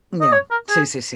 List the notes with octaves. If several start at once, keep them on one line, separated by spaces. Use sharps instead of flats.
D#5
C#5
A#4
G#4